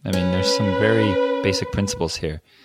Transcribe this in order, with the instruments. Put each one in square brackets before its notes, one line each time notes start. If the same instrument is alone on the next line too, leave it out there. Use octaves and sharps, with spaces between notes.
[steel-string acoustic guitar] C#4 [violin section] B4